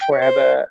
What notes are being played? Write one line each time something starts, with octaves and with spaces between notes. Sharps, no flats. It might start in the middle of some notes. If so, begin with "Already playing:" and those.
G5
C#5
C5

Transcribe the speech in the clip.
voor hebben